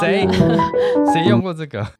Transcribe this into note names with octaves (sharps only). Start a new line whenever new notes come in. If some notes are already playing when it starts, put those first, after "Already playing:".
G3
F#2
E3
B5
B4
D4
G#5
A#2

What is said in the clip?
谁谁用过这个？